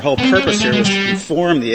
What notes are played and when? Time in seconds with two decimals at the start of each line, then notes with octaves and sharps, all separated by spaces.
0.18 B3
0.23 C4
0.35 C#4
0.47 G#3
0.60 A3
0.72 G#3
0.84 G3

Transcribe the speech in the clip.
whole purpose here was to conform the